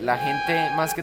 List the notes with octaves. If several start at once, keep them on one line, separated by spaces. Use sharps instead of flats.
G5 G#5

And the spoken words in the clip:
la gente, más que